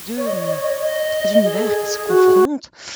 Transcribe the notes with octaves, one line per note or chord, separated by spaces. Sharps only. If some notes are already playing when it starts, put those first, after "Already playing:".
C#5
D#5
C#5
D#5
C#5
D#5
C#5
D#5
G#4
A4
G#4
F#4